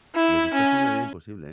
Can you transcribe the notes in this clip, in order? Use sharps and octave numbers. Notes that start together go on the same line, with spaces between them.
E4
C#4